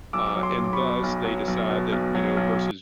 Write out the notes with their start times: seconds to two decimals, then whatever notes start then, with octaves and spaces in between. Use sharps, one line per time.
0.13 B1 D6 E6
0.35 F#3
0.43 C6 D6
0.58 B1
0.64 D6
0.73 B5 C#6
0.80 B2
1.03 B1
1.25 F#3
1.47 B1
1.70 B2
1.92 B1
2.15 F#3
2.37 B1